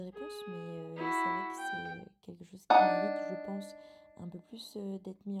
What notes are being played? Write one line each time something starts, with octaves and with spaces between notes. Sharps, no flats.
G#4
E4 F#4
G5
D4 D#4 F#5